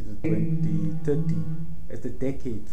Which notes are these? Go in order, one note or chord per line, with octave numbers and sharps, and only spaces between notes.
D#3 E3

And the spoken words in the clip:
to 2030 as the decade